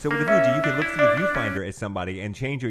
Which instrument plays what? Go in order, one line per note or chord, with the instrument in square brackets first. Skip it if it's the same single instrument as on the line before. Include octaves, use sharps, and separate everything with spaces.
[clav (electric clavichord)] A#3
[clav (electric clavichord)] C#4 [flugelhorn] E5
[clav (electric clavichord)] D4
E4
[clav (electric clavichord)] D4 [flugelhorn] D5
[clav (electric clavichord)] D4
C#4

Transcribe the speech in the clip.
So with the Fuji, you can look through the viewfinder at somebody and change your